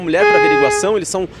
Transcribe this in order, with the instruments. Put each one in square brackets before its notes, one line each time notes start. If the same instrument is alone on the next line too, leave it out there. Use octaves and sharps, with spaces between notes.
[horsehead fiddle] G#4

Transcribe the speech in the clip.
mulher para averiguação. Eles são